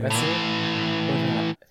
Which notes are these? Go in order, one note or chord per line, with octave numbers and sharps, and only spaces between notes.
A2 E3